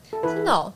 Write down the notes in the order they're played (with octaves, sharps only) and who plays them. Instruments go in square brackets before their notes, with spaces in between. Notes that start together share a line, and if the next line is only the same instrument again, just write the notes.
[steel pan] A4
[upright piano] E3 [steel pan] B4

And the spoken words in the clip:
真的、哦？